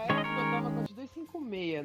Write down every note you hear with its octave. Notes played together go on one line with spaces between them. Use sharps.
D#3 G#3 C#4 C#5
D#5
A#4 C#5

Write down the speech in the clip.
época eu tava com a 256,